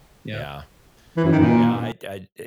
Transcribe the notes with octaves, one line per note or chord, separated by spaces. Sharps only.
E3
F#2
D#3
A#2